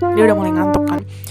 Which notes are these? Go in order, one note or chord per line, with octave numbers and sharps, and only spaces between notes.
F4
D#4
D#4
D4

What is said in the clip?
Dia udah mulai ngantuk kan